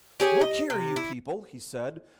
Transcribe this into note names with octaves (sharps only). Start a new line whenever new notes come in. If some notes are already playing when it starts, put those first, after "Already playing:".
G4 G#4 C#5 G#5
D#5
C3
E4